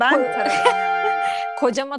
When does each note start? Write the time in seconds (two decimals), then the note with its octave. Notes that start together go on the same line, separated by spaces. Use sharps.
0.14 A4 F5 G5